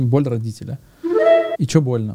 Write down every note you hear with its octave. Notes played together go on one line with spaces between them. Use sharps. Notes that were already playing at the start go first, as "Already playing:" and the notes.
E4
F4
A4
D#5
E5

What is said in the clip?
Боль родителя. И что больно?